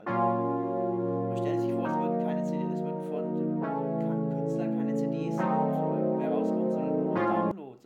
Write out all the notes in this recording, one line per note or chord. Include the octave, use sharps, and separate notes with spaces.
A#2 F#3 A#3 C#4 F4
D#3 F#3 A#3 D#4
C#3 E3 A3 C#4
D#3 F#3 A3 C4 D#4
A2 F3 G#3 C#4 F4